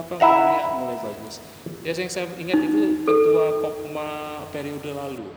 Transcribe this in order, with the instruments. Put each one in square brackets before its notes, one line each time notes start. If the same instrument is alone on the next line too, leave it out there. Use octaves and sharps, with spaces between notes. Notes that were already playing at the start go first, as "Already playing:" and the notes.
[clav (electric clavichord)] E4 E5 F#5 A#5
[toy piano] D#4
A4